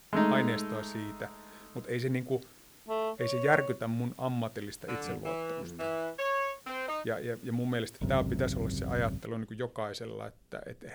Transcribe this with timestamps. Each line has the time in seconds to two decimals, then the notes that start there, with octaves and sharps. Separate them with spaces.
0.13 G#3 A3 D#4
2.89 A3
3.20 C#5
4.88 D3
5.25 E3
5.79 E3
6.18 C#5
6.67 C4
6.89 D#4
8.01 G#1 C#2 F#2 C3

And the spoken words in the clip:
aineistoa siitä, mutta ei se, niinku, ei se järkytä mun ammatillista itseluottamusta. Mm. Ja, ja, ja mun mielestä tämä pitäisi olla se ajattelu niin kuin jokaisella, että, että